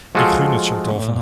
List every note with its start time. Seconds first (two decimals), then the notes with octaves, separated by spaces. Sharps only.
0.15 F3 G#3 F4 F#4 G#4 A4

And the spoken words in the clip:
Ik gun het Chantal van Oh.